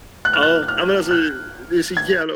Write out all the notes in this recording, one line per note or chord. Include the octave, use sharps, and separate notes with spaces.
F#6
F6
F#6
F6
F#6
G#6